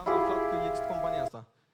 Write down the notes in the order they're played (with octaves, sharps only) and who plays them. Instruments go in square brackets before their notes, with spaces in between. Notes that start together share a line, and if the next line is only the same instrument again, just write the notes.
[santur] E4 F4 G4 G#4